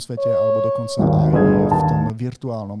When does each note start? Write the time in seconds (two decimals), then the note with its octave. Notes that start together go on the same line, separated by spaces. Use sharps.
0.18 C#5
0.99 G#1 D#2 B2
1.33 G1 G#4 G#6
1.71 D#2 A5